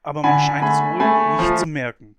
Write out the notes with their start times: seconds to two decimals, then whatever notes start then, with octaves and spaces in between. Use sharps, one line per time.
0.24 D3 G#5 B5
0.62 A3 G#5 B5
1.00 A3 G#5 B5
1.39 F3